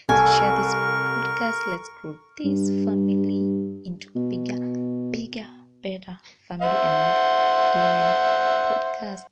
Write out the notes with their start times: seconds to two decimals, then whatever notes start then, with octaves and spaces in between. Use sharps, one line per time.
0.09 C2 A4 A#4 G#5 C#6
2.45 G2
4.15 B2
6.62 C5 E5 F#5